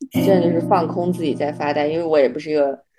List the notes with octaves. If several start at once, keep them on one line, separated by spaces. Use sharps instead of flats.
B2 F3 C4 D4 D#4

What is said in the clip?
真的就是放空自己在发呆，因为我也不是一个